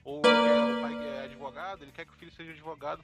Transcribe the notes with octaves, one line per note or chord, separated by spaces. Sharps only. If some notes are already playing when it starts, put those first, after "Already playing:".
A#3 B4 D5